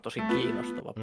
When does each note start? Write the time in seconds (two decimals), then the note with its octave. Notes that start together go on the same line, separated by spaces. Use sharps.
0.18 A3
0.29 B3 F4